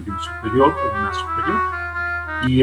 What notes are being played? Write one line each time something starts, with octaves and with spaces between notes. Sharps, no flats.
E4
F4
F#4
G4
C#5
G4
F#4
E4
G4
F#4
F4
F4
D#4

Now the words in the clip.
de un superior o una superior. Y